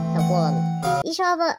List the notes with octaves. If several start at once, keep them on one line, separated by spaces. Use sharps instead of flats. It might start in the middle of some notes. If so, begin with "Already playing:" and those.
Already playing: E3 A3 C4
F#5
C#3 F#3 F5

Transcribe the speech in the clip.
Hervorragend. Ich habe